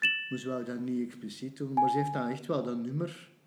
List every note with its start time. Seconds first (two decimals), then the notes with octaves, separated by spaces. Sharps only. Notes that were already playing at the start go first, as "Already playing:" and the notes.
0.02 A6 E7 F#7
1.77 G#5